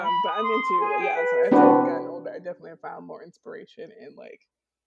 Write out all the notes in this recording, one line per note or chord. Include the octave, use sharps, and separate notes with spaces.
B5
D#6
C6
G#4
G5
B4
C4 D4 F#4 B4